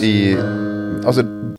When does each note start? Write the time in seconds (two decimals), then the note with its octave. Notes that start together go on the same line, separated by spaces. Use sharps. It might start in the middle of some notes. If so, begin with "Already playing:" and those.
Already playing: A2
0.33 G2
0.39 G#2